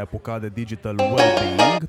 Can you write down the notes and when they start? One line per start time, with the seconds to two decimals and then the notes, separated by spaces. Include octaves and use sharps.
0.99 C4
1.18 F4 F#4 C#5 G#5 A#5
1.37 F4
1.59 G#4 A#4 D5 D#5 F5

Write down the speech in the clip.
apucat de digital well-being.